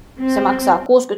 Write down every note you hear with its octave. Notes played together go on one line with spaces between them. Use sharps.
C4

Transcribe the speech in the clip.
se maksaa 62,90